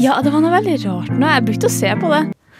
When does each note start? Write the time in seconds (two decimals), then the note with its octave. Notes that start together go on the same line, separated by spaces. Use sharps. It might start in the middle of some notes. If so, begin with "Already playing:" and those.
Already playing: F5
0.22 A#2 A3 D4
1.09 A#2 F3 A3 C4 F4
1.95 E3 G3 A#3 E4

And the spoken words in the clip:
Ja, det var noe veldig rart nå. Jeg brukte å se på det.